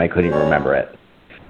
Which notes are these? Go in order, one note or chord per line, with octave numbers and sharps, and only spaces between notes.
C5
G3 C#4 C#5
B3 E4